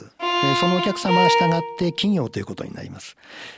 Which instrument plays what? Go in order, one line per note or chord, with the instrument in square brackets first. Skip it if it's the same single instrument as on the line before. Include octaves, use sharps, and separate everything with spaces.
[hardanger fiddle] F4
A#4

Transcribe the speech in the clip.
はいそのお客様は従って企業ということになります。